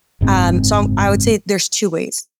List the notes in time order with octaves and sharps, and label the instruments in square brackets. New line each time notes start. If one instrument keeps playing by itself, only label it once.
[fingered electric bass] F#1 G#2 G#3 C4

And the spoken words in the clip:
Um, so I would say there's two ways.